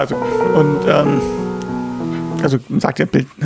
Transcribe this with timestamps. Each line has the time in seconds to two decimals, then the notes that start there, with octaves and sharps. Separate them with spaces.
0.12 B2 B4
0.22 A#4
0.31 A4
0.41 F#3 A#4
0.75 F#3
1.06 B2 G#4
1.38 F#3
1.69 B2
2.00 E3
2.31 E3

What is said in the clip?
Also, und ähm, also sagt ja Bild,